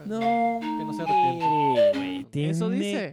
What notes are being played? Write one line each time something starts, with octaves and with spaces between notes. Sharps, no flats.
F5
D#4
G#5
A5
D5
C#4